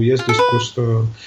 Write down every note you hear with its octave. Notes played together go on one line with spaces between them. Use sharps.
F4
A4
B4